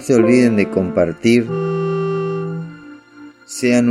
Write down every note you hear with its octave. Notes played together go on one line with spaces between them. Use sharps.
A3 F4 C5
E3 G4